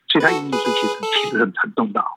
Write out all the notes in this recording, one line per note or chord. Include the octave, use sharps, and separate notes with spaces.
B4
F#4 A4
G#4 B4
G#4 B4
A4
G#4